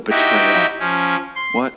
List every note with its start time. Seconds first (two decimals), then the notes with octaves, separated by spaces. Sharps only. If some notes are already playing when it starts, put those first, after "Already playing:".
0.10 D#4 E4 F#4 G4 G5
0.80 F3 C#4
1.36 C6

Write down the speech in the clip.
betrayal. What